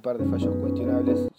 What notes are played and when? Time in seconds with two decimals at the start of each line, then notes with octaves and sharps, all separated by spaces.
0.19 F#2 D#3 G#3 C#4
0.41 B3 D#4
0.63 C#4
0.79 D#4
0.86 C#4
1.07 B3 D#4